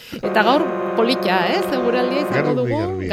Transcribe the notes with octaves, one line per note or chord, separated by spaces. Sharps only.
F#3 G3 F4 F#4 C5 D#5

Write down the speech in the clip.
Eta gaur politxa, eh? Seguraldia izango Garbi, dugu. garbia.